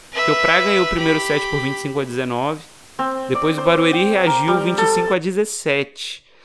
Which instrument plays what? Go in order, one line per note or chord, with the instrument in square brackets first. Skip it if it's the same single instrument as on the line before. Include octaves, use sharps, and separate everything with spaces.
[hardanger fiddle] B4 E5
G4 B5
[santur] C4
D5
C5
G5
A#4
G3
A4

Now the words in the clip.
Porque o Praia ganhou o primeiro set por 25 a 19, depois o Barueri reagiu 25 a 17.